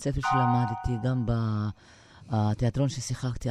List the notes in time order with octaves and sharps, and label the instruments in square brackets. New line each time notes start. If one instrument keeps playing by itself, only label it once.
[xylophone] F#5 G5 A#5 C6 D#6 F#6